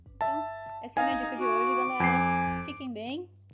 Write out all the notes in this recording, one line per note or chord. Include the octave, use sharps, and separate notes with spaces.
E5 A5
D#4 F5 G#5
F#4 D6
F2 G#5 C7